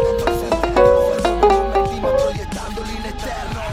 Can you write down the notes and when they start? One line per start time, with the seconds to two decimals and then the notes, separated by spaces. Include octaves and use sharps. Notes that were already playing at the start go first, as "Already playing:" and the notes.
Already playing: A#4 C5
0.27 F4
0.52 E4
0.63 F4
0.76 F#4 B4 C#5
1.25 F4
1.43 G#4
1.50 G4
1.75 G4
2.03 C5
2.13 C#5